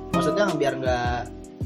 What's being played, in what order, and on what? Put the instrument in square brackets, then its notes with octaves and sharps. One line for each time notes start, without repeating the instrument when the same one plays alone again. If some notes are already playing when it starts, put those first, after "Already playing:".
[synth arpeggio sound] F3 [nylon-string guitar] E4 [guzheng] D#5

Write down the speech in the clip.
Maksudnya biar nggak